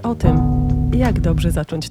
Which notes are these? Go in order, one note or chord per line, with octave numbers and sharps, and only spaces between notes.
D#1 A1 D3 B3